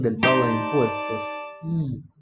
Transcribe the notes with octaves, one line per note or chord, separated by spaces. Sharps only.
D#4 G4 C5 D5 A5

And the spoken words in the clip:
del pago de impuestos y,